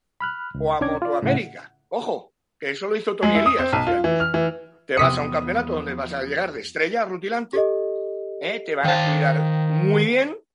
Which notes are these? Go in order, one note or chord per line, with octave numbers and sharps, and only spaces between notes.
B5 F6 F#6
C#2
C2 C#4 D4 C#5 D6 G#6
F4 D5
A2 C#3 E4 F#5
G#3
E4
D#6
C4
B1
F4
E3
F6
E3
E2 C3 F3 B3 D#6 B6 C#7
G4 A4 D#5
D#3 C5 F5 G5 A5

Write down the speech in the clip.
o a Motoamérica. Ojo, que eso lo hizo Tony Elías hace años. Te vas a un campeonato donde vas a llegar de estrella rutilante, ¿eh? te van a cuidar muy bien.